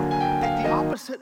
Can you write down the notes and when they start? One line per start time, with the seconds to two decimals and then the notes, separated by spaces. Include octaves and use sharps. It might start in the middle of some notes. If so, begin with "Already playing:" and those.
Already playing: D3 F#3 A#3 G#5
0.11 G#5
0.20 G5
0.42 F5
0.64 D#3 F#3 A#3 D#5